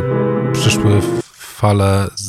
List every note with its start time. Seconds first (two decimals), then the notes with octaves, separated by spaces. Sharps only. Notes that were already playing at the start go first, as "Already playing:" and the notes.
Already playing: C3 B4
0.11 E3 G#3
0.36 C3
0.60 E3 G#3
0.85 A#2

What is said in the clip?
przyszły fale